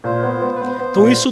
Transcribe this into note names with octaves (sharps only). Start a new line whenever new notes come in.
A#2 C5
B3
B3
B4
B3 C5
B3
A#2